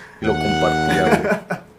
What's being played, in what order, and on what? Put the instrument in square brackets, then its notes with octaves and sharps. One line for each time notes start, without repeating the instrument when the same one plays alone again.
[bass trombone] D#2 [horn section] F#5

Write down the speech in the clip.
lo compartía, güey.